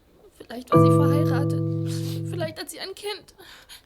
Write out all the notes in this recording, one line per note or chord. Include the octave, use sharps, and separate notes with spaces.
A2 D#3 E4 B4 D6